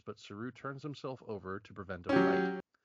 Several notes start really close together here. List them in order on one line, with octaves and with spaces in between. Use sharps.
C#4 G4 F#3